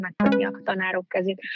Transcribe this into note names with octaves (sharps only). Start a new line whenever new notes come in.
G#3
C#4
B4